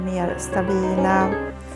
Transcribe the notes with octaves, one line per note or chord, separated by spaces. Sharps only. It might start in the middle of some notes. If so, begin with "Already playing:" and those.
F#3
F#3
C#5
A2
A2 C#5
F#3 B4
F#3 D#4
G#2 C#4
G#2 D#4
A4
G#4